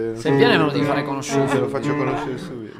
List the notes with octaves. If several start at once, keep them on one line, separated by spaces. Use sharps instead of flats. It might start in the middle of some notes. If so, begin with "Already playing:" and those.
C#3
D3
C#3
D3